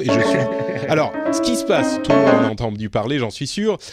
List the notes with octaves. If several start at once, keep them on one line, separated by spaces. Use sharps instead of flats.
A3 C#4
A3 C#4
D#4
C#4 E4
C4 D#4
A3 C#4
G#3 C4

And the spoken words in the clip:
Et je suis. Alors, ce qui se passe, tout le monde en a entendu parler, j'en suis sûr.